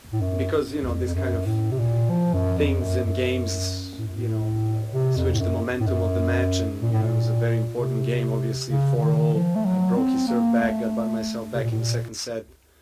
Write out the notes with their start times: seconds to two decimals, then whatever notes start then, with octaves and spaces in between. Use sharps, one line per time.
0.13 A2
0.21 F#2
0.84 F2
1.06 F2
1.15 F#2
1.46 A2
1.72 C3
1.79 A#2
2.09 F3
2.34 F#2
2.58 F2
2.81 F#2
3.05 F#2
3.98 A2
4.07 F#2
4.16 A2
4.93 C3
5.17 F2
5.34 A2
5.40 F#2
5.80 A2
5.87 F#2
6.82 A#2
6.93 A2
7.03 A#2
7.77 C3
8.70 C#3
8.97 C#3
9.02 D#3
9.34 F3
9.56 A3
9.65 F#3
9.97 C4
10.27 A#3
10.59 A3
11.54 C3
11.63 A#2
11.71 A2
11.79 A#2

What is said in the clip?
because you know this kind of things and games you know uh, switch the momentum of the match and you know it was a very important game obviously for all. I broke his serve back got by myself back in the second set